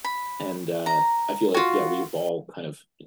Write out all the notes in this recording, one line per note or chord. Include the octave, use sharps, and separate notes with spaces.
B5
A#5
F4 F#4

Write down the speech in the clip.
And uh, I feel like yeah, we've all kind of